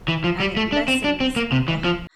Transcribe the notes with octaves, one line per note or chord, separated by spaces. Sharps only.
E3
F3
G3
A3
D4
C4
D4
C4
A#3
C3
E3
F3